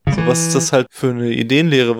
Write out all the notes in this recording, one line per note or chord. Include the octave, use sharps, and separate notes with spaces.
C#3
G3
E3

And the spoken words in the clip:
So was ist das halt für eine Ideenlehre?